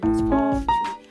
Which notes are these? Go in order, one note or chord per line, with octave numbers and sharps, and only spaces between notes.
A2
C#4
A#5